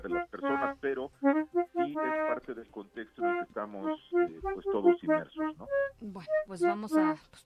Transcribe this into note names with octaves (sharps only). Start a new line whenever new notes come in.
F4
C#4
C#4
D#4
F4
F4
D#4
F4
D#4
F4
G4
G4
F4
D#4
D#4
C#5
D#5
F4
D#4